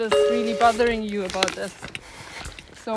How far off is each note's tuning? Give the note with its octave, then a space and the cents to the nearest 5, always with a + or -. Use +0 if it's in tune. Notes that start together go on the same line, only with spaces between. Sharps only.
G#4 +15 C#5 +40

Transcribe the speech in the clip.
is really bothering you about this? So